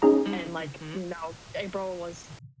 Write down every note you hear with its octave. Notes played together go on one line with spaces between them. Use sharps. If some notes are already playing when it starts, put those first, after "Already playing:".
C#4 D#4 G#4 A#5